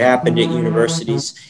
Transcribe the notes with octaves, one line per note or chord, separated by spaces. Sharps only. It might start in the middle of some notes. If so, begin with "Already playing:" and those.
E3
E3
C#3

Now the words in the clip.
happened at universities.